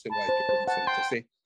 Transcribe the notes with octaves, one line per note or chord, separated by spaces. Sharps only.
A5 B5
C5
C5
F#5 A5
G5 C6